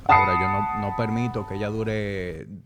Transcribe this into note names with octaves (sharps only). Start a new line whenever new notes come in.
F#5 A5 B5 D#6 C7 C#7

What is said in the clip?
Ahora yo no, no permito que ella dure